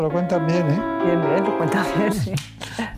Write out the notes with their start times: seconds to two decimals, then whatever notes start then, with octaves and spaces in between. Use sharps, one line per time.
0.10 C#4 F4
0.33 E4
0.55 C#4
0.78 E4
1.00 E4 G4
1.22 G4 A#4
1.45 G#4 C5
1.68 F4 G#4
1.85 C#4
1.90 E4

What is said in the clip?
Lo cuentan bien, ¿eh? Bien, bien, lo cuenta bien, sí.